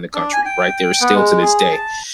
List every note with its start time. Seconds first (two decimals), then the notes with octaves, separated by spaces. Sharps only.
0.14 D4
0.33 G#5
0.45 G5
1.01 B3
1.14 G#3
1.42 G#4
1.72 A5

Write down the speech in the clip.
the country, right there still to this day.